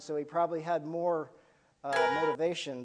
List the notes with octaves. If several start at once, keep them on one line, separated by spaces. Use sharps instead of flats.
A#4 B4 G#5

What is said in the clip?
so he probably had more uh, motivation